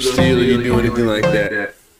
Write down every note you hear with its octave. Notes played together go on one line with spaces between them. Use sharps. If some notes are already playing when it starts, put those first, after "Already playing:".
G1 G2 D3 F3 C5
A#1 A2 A3
D3 F3 C5